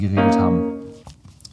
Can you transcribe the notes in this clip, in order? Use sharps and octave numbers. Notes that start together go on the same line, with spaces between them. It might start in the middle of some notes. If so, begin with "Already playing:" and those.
A#3 C#4 D#4